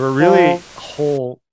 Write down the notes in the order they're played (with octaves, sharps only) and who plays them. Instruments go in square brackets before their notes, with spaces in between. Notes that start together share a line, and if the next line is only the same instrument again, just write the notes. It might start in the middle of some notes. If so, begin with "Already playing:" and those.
[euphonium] F3